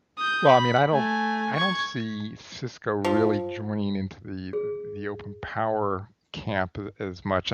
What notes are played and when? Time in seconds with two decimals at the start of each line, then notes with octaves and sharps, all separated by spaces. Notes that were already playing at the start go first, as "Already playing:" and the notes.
0.18 D#6 G6
0.47 B5
0.92 A3 G#5
1.55 C#6 G#6
3.05 F3
4.53 G#4